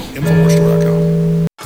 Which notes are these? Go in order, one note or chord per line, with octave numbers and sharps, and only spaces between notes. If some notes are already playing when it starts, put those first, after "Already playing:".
E3 A3 G#4 A#4 D5